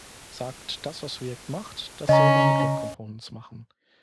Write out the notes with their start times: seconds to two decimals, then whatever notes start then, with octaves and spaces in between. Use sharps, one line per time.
2.09 C#3 C#4 D#5 A#5